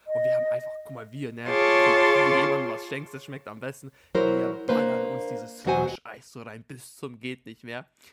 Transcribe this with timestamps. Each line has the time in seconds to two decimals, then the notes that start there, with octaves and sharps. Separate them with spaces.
0.07 D#5
1.48 F4 G#4 C#5 A5 C6 D6
4.15 F#3 E4 A#4 C5
4.69 A#3 D4 B4 C5
5.65 E2 B2 F#3 F#4 C5 G#5